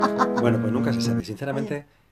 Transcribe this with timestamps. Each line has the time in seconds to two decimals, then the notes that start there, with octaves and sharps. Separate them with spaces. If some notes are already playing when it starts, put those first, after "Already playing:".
Already playing: G#3 E4
0.17 B3
0.46 A#2
0.76 A#2
1.05 A#2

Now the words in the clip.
bueno pues nunca se sabe sinceramente